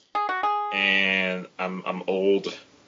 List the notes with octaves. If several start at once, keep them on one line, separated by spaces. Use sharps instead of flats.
G#4
F#4
G#4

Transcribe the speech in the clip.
and I'm I'm old.